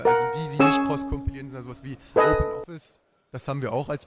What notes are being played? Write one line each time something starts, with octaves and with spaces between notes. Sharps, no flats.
A#4 F#5
C#4 G#4 C#5 G#5 E6
A4 B4 D#5 G#5